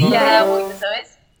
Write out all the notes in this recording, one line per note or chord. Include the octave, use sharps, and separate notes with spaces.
D#3
G#3
C#4
E4
G3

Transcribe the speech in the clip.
día hago, ya sabes.